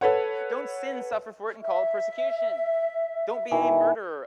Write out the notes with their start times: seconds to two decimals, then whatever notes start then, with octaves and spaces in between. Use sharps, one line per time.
0.01 A4 B4 C#5 F#5
1.61 E5
3.51 B2 D#3 E3